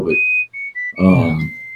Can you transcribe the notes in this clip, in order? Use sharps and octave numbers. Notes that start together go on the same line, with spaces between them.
D#7
C#7
B6
C#7
D7
C#7
C7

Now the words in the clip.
But um,